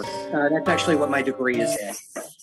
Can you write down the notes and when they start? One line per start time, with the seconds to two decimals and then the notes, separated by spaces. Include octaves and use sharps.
0.03 G3 C#4 A#5
0.66 G2 C4 G5 C#6 E6
1.54 D#3 D4 E5